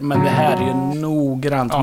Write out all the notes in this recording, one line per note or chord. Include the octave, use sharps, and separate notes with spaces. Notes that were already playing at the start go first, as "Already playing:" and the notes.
A2 F#3
A#2
B2
F#3
G2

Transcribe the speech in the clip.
Men Mm. det här är ju noggrant Ja.